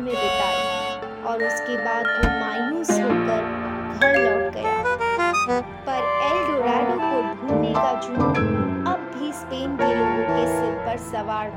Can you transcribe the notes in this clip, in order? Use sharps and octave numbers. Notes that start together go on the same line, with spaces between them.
C#5 F#5
D5 A#6
F6 A6
C#4 F#5
G#3 F4
A#1 F3
C#5 G#6 C#7
G4 F5
A4
B4
A#4
F4
D#6
B3
D5 C6
A#3 B3
E4 A5
D#2 A3 D5
E5 G5 A5 C6 D6 E6
F1 D#2 D3 D4 B5 D6
F1 G#2 A3 E6 G#6 D7
F#2
A#2 A#4 C#5 A5
E3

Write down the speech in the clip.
में बिताए और उसके बाद वो मायूस होकर घर लौट गया। पर एल्डोराडो को ढूँढने का जुनून अब भी स्पेन के लोगों के सिर पर सवार